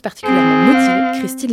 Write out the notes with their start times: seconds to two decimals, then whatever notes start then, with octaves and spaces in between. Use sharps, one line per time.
0.25 C4 G#4
0.74 F5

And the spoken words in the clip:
particulièrement motivée, Christine